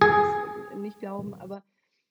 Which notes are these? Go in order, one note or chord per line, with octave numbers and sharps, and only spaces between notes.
G#4